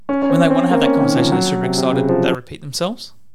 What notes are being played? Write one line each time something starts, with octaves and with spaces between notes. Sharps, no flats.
C#4
C#4
C4
C4
A#3
C#4
D#3
F3
F#3
C3
C3
C#3
F3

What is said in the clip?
When they want to have that conversation, they're super excited. They repeat themselves.